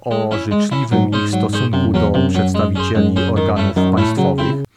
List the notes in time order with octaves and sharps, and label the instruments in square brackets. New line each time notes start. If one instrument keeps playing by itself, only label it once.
[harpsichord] G#3
C#4 E4
G#3
C#4 E4
[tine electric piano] G#2 [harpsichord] F#3
[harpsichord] C#4 G#4 C5
F#3
C#4 G#4 C5
[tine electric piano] F#2 [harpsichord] C3
[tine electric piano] E2 [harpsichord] F#3 C#4
[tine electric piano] F#2 [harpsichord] C3
[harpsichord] F#3 C#4
G#3
C#4 G#4 C5
[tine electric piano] F#2 [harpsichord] G#3
[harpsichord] C#4 G#4 C5
D#3
A3 C#4 E4
[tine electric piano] F#2 [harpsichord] D#3
[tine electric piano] A2 [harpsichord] A3 C#4 E4
[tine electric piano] C#3 [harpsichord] F#3
[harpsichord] C4 E4